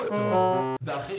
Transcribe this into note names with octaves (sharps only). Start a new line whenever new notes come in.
G#3
F#3
C3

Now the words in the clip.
אותו, ואחרי